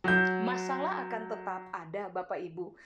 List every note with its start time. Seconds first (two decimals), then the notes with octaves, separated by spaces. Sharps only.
0.04 F#3 G6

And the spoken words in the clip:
Masalah akan tetap ada, Bapak Ibu.